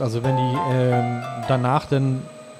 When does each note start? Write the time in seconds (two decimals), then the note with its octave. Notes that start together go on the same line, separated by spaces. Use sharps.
0.24 C4 G#4 A5
0.54 C5 F5 A5 C6
0.71 D5
0.92 F5 F#5
1.22 E5 D6
1.43 E4 G#4 A#5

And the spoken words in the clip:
Also wenn die ähm, danach dann